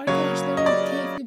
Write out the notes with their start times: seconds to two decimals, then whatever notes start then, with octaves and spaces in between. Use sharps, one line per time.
0.07 C#3 F#3 A#3 C#5
0.57 D#5
0.66 D5